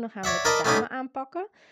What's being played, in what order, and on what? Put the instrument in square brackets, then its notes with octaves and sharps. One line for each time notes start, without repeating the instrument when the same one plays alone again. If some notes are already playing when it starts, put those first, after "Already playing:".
[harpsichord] C#5 D5 E5 F#5
A#4 B4 D5 D#5 A5 A#5
A3 B3 C#4 D#4 D5 G#5